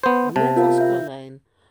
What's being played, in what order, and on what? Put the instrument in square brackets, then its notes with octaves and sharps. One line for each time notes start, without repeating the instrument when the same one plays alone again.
[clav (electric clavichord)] B3 C5
[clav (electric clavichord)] C3 [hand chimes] B3 A5
[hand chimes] F4 A#4 F5
E5 G6